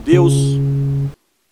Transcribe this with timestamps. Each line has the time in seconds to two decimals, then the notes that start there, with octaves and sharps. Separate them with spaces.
0.13 C#3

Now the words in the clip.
Deus,